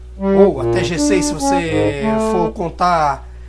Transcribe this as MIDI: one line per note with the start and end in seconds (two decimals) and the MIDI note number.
0.19 0.45 55
0.55 0.86 46
0.96 1.31 62
1.39 1.58 61
1.65 1.88 44
2.01 2.47 57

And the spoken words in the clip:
ou até G6 se você for contar